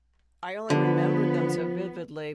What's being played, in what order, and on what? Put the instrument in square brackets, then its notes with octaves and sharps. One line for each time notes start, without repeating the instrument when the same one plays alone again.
[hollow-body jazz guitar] D3 [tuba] F3 [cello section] B3